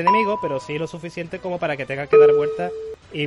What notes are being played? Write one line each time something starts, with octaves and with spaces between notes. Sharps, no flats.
B5
A4